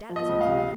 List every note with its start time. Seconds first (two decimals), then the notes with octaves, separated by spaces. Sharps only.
0.09 F3
0.16 D#5
0.29 C#2
0.41 F5
0.47 C3